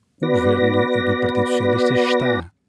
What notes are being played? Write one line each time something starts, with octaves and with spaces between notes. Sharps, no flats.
B3 F#4 B4 D5 A#6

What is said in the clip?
o governo do Partido Socialista está